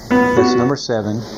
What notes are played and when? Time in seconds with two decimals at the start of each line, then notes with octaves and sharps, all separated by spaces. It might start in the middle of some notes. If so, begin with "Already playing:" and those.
0.11 B3
0.37 F#4